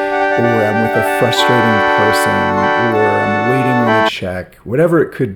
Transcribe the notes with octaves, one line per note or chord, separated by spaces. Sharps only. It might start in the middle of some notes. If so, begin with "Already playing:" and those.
Already playing: D4 G4
F#5
G5
D5 F#5
D5 F#5
G5
F#5
E5 G5
F#5 A5
D4 F#4 A4 G5 B5
C6
G5 B5
F#5 A5
A3 E4 A4 G5 B5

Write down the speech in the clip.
or i'm with a frustrating person or i'm waiting on a check whatever it could